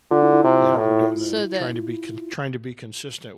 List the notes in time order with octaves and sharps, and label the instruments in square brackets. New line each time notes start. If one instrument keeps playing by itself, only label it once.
[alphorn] D3 [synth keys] F4
[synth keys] E4
E4
[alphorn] C3
A2